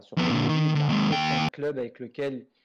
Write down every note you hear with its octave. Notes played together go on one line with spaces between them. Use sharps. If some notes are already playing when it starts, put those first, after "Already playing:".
F2 B3
A#2 D3
D#3
D3
D#2 G#3
D#2 G5